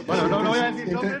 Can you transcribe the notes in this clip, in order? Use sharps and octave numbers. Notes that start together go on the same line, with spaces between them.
D#3 B3 A4